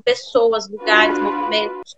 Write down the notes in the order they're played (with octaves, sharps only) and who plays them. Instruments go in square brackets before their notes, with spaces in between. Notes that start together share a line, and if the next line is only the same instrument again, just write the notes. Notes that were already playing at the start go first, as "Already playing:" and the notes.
[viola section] D4 F4 F#4 B4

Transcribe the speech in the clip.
pessoas, lugares, movimentos,